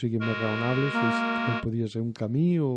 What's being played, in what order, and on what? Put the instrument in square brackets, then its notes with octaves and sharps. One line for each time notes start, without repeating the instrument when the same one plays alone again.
[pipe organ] G#3 F#4 A#4
[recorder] A#3